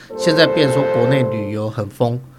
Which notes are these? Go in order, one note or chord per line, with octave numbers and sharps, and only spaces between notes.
G2 A#2 A4 C5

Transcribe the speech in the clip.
现在变说国内旅游很疯，